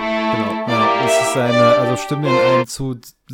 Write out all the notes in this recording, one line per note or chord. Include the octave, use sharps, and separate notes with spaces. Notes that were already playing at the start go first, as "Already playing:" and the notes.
Already playing: A3 E4 A4
A#3 E4 G4 D5
E5
D4 G4 D5
A#3 F4 A4 C5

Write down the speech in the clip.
Genau, genau. Es ist eine, also stimme in allem zu,